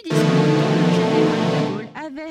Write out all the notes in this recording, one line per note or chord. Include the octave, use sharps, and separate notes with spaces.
B2 D3 D#3 F3 A3